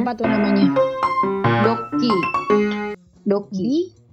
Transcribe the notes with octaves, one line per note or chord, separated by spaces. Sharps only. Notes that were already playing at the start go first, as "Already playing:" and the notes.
C2
C#3
C5
C6
G3
A#2
E6
D3
C6
E7
C#6
G#3